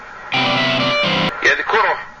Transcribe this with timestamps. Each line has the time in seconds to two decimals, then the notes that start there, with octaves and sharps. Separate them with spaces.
0.34 C3 F#3 B3 G5
0.46 D5
0.57 E5
0.80 D5
1.03 G2 E3 B3 C5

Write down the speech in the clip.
يذكره